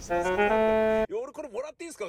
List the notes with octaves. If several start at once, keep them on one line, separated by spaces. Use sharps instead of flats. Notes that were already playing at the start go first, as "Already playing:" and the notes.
F3
F#3
G#3
A3